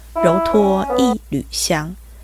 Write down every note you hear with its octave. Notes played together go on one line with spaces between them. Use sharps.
E4
C#4
B3